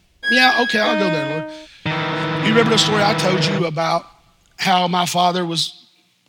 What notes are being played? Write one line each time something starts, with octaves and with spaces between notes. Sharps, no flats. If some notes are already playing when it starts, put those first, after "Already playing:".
G#6
D#4
D#3 E3